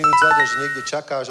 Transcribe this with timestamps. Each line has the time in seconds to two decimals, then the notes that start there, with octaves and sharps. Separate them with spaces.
0.04 E6
0.13 B5
0.22 F#6
0.31 A5
0.40 A#6